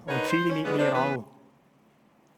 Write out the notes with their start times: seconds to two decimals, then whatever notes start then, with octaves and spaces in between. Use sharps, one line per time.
0.08 D3 D#4 A#4 B4 C#5 F#5
0.29 C5
0.50 C#4
0.65 C#3 E3 G3 G#3 B3
0.78 C3 D4
0.95 E3 B3 B4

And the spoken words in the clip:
Und viele mit mir auch.